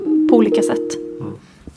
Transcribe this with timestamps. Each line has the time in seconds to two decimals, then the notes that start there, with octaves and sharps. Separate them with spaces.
0.06 D#4
0.29 F4
0.52 A#4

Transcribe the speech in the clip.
på olika sätt. Mm.